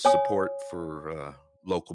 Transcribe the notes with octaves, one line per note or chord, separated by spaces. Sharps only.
C#5 G#5 D#6